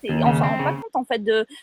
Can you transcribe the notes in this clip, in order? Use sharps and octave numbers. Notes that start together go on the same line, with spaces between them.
D#2
C#3
C4
C#3